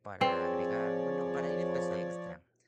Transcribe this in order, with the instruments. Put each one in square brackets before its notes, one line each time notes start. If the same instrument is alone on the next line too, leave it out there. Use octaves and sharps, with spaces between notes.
[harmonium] F3 C#5 D5 [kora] C4 [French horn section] G#4 [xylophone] B4 G5